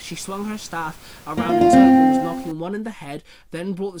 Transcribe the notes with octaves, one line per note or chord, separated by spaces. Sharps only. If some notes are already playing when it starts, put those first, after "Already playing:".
A#3
F4
F4
C4